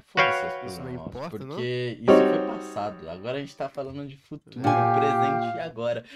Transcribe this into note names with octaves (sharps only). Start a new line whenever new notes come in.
F#4 B4 C#5 F5 G5
G3 C4 D#4 F#4 C#5
A#2 G4 F5 G5 G#5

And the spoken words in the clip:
Foda-se seus Isso problemas, não Malfas, importa, não? porque isso foi passado. Agora a gente tá falando de futuro, Verdade. presente e agora.